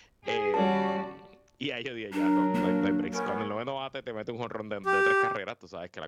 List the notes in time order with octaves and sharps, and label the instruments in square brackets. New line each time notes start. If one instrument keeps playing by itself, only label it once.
[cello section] G#4
[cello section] G3 F#4 [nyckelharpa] C#4 D5 [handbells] A5
[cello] F#3 [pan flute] D4 [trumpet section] A#4
[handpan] A#3 [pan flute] D4
[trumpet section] B3 C#4 [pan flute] A#4
[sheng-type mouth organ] G4